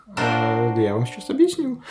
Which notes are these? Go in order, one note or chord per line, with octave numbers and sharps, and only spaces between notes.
D4 F#4 A#4 C5